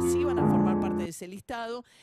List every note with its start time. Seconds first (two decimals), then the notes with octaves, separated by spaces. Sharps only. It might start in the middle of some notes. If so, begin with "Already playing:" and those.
Already playing: F2
0.38 D3 G#3